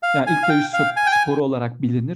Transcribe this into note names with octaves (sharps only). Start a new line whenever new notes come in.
F5
G#5
F5
G5
F5
G#5
G5
G#5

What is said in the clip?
Yani ilk dövüş sporu olarak bilinir.